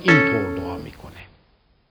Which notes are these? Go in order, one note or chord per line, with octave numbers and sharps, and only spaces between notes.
C#4 A4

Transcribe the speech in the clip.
اینطور دعا می‌کنه.